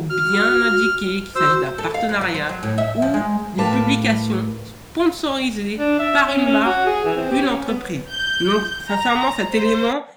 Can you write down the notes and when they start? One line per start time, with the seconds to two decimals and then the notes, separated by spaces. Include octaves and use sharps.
0.10 F#4 F6
1.36 F#4 C5 E6
1.78 A4
1.94 F5
2.09 F2
2.21 F#3
2.34 C5
2.49 F#3
2.63 A2
2.78 E5
3.02 F3
3.14 G#3
3.58 A2 G4 A#4 B4 F5 A5
5.79 D4
5.99 E5
6.27 C#4
6.46 C#4
6.65 F#4
6.86 G#4
7.05 E3
7.17 C4
7.32 G4
7.43 C#4
7.67 B3
8.10 G6
8.89 A#5
9.52 C5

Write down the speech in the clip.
bien indiquer qu'il s'agit d'un partenariat ou d'une publication sponsorisée par une marque, une entreprise. Donc, sincèrement, cet élément,